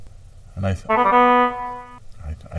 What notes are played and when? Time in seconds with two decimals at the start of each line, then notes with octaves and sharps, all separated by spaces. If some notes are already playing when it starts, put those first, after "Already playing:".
0.89 A3
0.97 B3
1.04 G3
1.12 B3